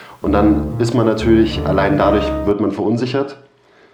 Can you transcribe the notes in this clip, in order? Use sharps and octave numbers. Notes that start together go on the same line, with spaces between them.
D2
A#2
D2
D#2 D3
C#2 D#4